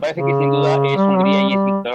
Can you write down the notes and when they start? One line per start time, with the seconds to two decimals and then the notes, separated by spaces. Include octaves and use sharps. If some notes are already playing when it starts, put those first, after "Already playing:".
0.15 C#3
0.96 G3
1.16 F#3
1.24 G3
1.50 G3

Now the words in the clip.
parece que sin duda es Hungría y es Víctor